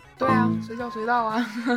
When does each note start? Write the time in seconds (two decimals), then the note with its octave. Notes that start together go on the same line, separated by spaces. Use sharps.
0.22 D6
0.27 A2 E3 A3 C6